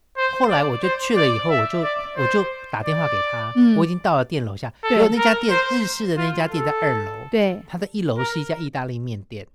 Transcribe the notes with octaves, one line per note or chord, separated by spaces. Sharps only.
C5
D5
C5
D5
E5
D5
C5
D5
A4
A#4
C5
F4
A4
A#4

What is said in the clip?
后来我就去了以后，我就我就。打电话给他，嗯我已经到了店楼下。对，那家店日式的那家店在二楼。对，他在一楼是一家意大利面店。